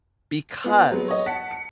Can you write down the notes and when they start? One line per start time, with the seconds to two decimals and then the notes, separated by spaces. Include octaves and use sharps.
0.64 B3 F4
0.91 F#3 G#3 B3
1.08 C#5 D#5
1.26 F#5 A5 B6 C#7
1.51 C#7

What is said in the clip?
because